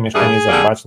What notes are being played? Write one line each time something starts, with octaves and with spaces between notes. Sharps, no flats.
G2 E3 G3 A#3 G#4
D3 G3 A#3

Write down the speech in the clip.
mieszkanie zadbać.